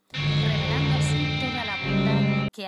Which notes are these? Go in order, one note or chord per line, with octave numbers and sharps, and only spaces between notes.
G#1 F2 D3 C4 C#5
F#1 G3 G#3